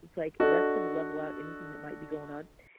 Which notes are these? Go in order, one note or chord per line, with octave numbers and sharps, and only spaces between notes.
D4 F#4 A4 D#5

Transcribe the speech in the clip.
It's like that's going to level out anything that might be going on.